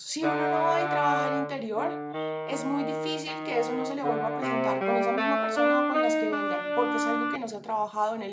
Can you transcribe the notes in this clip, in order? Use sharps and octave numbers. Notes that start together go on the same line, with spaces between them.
D3
D3
D#3
D#3
D#3
D3
C3
G3
A3
D4
D#4
D4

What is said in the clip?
Si uno no va y trabaja el interior, es muy difícil que eso no se le vuelva a presentar con esa misma persona o con las que vengan, porque es algo que no se ha trabajado en el